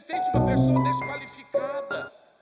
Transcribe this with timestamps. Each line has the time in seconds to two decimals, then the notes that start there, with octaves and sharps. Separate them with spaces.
0.13 F#5
0.34 B1
0.53 C3
0.76 B5
1.02 C7
1.54 C#5
1.91 F6